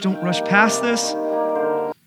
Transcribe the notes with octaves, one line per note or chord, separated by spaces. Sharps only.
D#3 F5
G5
G3 A#3
C3 D5
G3 A#3
D#3
G3 A#3
A#4
D3 C5